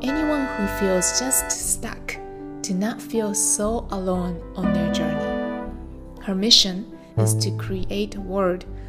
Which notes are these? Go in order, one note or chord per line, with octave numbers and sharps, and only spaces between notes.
B4 E5 A5
G#3 B3 D5
A2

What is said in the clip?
anyone who feels just stuck to not feel so alone on their journey. Her mission is to create a world